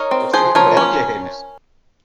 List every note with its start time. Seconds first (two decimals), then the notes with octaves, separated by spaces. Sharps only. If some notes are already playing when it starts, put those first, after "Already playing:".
Already playing: D#4 A#4 C#5
0.11 C4
0.33 F3 G#4 C5
0.55 F3 A#4 C#5
0.77 C#4